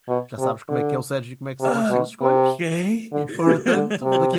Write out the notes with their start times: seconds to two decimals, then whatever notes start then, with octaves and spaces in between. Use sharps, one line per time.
0.08 B2
0.39 C3
0.69 D3
1.61 C3
1.90 B2
2.21 C3
3.12 D3
3.43 E3
3.73 D3
4.03 C3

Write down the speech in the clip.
já sabes como é que é o Sérgio e como é que são as Ah, suas escolhas. Ok. E portanto, daqui